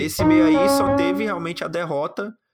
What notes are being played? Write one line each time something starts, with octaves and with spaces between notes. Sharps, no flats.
D#4
C#4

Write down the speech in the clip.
Nesse meio aí só teve realmente a derrota